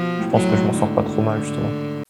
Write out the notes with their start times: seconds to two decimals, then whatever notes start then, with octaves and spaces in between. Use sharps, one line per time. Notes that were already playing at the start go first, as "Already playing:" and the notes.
Already playing: B2 F3
0.19 A2
0.34 F#3
0.41 A2
0.49 G#2
0.78 D3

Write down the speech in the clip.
je pense que je m'en sors pas trop mal justement.